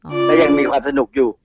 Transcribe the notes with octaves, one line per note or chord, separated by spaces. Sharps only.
F4 D5
D4
A4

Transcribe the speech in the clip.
และยังมีความสนุกอยู่